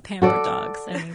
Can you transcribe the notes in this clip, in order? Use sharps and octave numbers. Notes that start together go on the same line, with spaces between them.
F#4 A4 D5